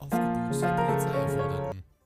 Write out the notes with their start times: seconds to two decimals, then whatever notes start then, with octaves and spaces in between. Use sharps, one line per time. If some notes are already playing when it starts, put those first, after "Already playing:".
0.12 F3 A#3 F4
0.50 C#3
0.62 F3 F4
0.78 A#4
0.88 C#3 A3 A4
1.13 C#4 C#5
1.27 C#3
1.39 C#4 C#5